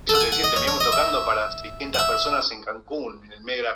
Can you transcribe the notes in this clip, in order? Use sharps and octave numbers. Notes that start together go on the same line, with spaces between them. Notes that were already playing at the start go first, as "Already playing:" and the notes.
A4
F#5
G#5
F#5
D#5
C#5
C#5
D#5
E5
F#5
E5